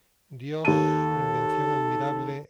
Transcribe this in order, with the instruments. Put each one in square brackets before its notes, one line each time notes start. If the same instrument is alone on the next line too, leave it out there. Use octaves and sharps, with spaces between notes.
[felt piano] D#2 D#7 [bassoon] A4